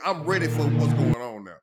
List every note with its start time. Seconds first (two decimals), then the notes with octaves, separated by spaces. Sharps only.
0.12 A#2 D3 D#3